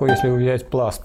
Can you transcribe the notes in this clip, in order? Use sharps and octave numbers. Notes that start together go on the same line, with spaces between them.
G5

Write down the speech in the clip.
если взять пласт